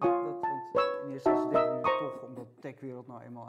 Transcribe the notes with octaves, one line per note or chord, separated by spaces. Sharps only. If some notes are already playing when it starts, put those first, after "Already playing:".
F4 C#5 G#5 C#6 D#6
A5
B4 C#5 E6
D#4 F#4 E5 A5
A#4 D#5 E5 E6
C5 A#5 C#6 D#6